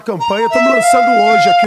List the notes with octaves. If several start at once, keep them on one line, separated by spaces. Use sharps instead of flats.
A#5
E5
F5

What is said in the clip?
campanha. Estamos lançando hoje aqui,